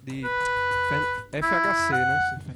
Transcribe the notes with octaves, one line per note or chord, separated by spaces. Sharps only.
B4
E4
F#5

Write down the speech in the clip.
de FHC, né?